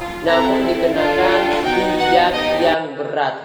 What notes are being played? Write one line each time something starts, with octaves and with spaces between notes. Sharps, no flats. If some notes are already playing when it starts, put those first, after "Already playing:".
Already playing: F4
C4 E4 A4 A#5
D4 F4 A4
G5
B3 D#4 F#4 G5
F#5
B3 D#4 G4 D#5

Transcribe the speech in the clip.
namun dikenakan diat yang berat.